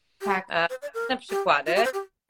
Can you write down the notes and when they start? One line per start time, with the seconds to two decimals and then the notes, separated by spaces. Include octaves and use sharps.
0.21 G4
0.70 C5
0.82 D5
0.94 A#4
1.30 G4
1.67 F4
1.76 G4
1.84 C5
1.94 G4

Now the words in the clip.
Tak. E, na przykłady.